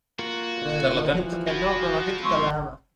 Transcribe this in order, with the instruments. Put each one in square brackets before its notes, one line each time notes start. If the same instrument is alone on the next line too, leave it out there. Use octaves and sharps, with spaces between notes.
[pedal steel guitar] A#3 F4 A#4 [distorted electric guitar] F#4
[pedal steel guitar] E3 F3
[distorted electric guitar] F3 [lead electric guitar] F#4 [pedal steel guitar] G#5 B5
[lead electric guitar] E2 G#2 [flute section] C6 C#6 E6